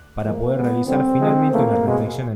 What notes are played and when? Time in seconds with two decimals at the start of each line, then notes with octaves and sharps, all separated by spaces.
0.22 A2 F3 G#3 A#3
0.54 B2 G#3 B3
0.86 D3 G3 C4
1.19 C3 F3 G#3
1.51 C#3 E3 A3 A#3
1.84 B2 G#3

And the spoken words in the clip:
para poder realizar finalmente una reflexión de